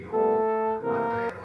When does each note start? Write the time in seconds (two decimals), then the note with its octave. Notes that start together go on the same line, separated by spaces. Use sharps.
0.11 A#2 G3 A3 B3 A4
0.82 C3 E3 A3 A#3 C4 A#4